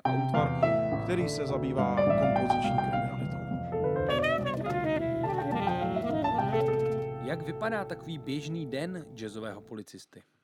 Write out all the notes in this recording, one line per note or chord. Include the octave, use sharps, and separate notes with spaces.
C3 G5
E2 F5
A2 E5
A1
D3
D2
G2 F5
D5
A1 E5
F5
B2 G5
G5
C2 F5
G5
C3 F5
E2
F2
A4
G1 B4
C5
B2 D5
C2
D2 F5
E1
D3 A5
G5
F2 A5
G5
A2 F5
E5
A1 F5
A5
C3 G5
A4
A4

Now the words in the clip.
a útvar, který se zabývá kompoziční kriminalitou. Jak vypadá takový běžný den jazzového policisty?